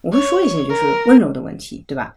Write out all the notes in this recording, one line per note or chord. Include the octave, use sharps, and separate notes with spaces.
C#5
A#4